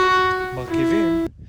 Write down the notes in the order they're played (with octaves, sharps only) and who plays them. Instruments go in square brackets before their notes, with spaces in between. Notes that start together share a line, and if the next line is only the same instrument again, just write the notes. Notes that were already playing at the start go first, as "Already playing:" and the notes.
Already playing: [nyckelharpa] F#4
E4